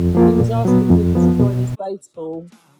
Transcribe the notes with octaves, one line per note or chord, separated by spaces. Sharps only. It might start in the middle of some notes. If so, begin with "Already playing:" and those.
Already playing: F2
F3 A#3 F4
A#2
F#3 B3
F2
F3 B3
B2